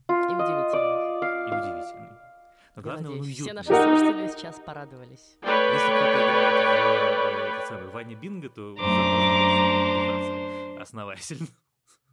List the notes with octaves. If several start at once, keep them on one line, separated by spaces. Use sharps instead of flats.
F4
D#5
D5
F5
F5
D#4 G4 A#4 F#5
A3 B4 C#5 D5 G5
F#2 A3 D4 C5 A#5 D6